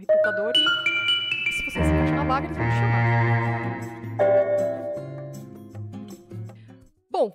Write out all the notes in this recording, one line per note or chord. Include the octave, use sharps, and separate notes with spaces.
D#5
F#6
F#7
F6
D7
F#7
E7
D7
D#2
A#2
G4 C5 D5 E5 G5